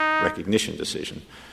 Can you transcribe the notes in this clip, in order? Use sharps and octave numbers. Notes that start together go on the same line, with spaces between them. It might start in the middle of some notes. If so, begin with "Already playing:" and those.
Already playing: D#4